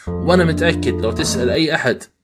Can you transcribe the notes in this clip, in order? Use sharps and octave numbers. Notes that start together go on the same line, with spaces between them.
F2 A4
A#3
D4
F4
A4
A#3
E2
F2 A3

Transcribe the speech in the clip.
وأنا متأكد لو تسأل أي أحد